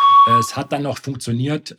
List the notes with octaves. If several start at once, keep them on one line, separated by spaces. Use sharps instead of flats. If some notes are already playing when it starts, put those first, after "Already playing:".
Already playing: C#6